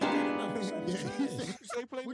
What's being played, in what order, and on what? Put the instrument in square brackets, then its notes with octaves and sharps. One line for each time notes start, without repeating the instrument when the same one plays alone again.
[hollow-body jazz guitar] G#3 A#3 B3 D4 G4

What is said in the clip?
ain't good enough. His son is he trash. said- You say Playboy?